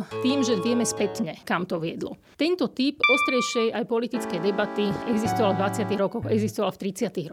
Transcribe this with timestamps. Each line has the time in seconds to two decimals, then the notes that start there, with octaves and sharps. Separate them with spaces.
0.11 A2
0.29 C#4
0.52 C#4
0.66 D#4
0.97 F#3
3.03 D6
4.14 A3 C#4 E4 G4
5.25 A2 F#3 F#5
6.22 A2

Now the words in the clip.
tým, že vieme spätne, kam to viedlo. Tento typ ostrejšej aj politickej debaty existoval v 20. rokoch, existoval v 30.